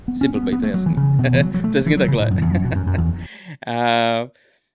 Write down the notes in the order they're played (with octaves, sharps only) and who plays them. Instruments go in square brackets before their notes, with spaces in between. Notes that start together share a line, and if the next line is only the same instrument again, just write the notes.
[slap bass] B3
C#4
B3
B3
A3
F#3
E3
C#3
B2
E3
F#3
F#3
A3
E3
F#3
C#3
A2
F#2
E2
F#2
B2
F#2
F#2
E2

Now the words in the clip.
Jsi blbej, to je jasný. Přesně takhle. uh,